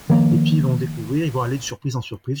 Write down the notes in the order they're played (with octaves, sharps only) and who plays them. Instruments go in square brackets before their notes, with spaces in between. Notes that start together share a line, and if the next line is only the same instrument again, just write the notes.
[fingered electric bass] D#3 F3 A#3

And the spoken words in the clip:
Et puis ils vont découvrir, ils vont aller de surprise en surprise.